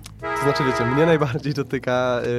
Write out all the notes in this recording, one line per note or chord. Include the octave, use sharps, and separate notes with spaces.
E4 G#4 A#4 E5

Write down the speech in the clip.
To znaczy, wiecie, mnie najbardziej dotyka